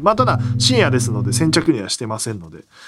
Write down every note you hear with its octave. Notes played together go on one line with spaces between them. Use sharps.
G#2 B2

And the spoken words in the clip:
まあ、ただ、深夜ですので先着にはしてませんので、